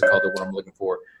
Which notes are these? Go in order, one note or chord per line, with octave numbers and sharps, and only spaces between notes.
C#5